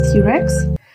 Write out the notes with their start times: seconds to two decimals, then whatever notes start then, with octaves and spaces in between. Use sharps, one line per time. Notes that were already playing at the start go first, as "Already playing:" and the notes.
Already playing: D2 C3 D#3 C5
0.38 D2 D3 F3